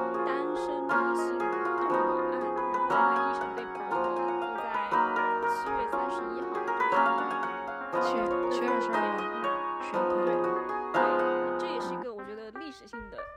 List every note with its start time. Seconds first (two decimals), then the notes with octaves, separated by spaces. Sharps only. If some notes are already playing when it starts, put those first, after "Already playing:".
Already playing: F3 A#3 C#4 F#4
0.14 G#4
0.89 A#3 C#4 F4
1.40 G#4
1.52 F#4
1.65 F4
1.78 F#4
1.90 F3 B3 D#4
2.41 G#4
2.57 B4
2.74 B4
2.90 F#3 A#3 C#4 F#5
3.16 G#5
3.41 F#5
3.58 F#5
3.75 G#5
3.91 F3 A#3 F4 A#5
4.04 A#5
4.16 G#5
4.28 F#5
4.42 F5
4.58 D#5
4.74 B4
4.91 F#3 A#3 D#4 B4
5.16 A#4
5.42 A#4
5.66 G#4
5.92 F#3 C#4 F4
6.42 F#4
6.55 G#4
6.67 A#4
6.80 B4
6.92 F#3 A#3 C#4 C#5
7.06 F5
7.18 F#5
7.31 G#5
7.43 F#5
7.67 F5
7.93 F3 B3 F4 D#5
8.05 F5
8.17 F5
8.31 C#5
8.43 A#4
8.68 B4
8.93 G#3 D#4 D#5
9.18 D#5
9.44 C#5
9.94 F3 B3 D#4 D#5
10.10 D#5
10.27 G#4
10.44 F#4
10.69 G#4
10.94 F3 G#3 B3 D#4 F5
11.19 F#5